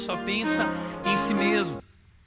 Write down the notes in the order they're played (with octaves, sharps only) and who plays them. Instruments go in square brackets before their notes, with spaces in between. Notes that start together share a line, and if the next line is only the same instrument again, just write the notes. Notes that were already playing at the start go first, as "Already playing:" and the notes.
Already playing: [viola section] D#3 G3 A#3
F4
F3 G#3 C#4 D#4
D#3 G#3 C#4 F4
F4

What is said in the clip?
só pensa em si mesmo.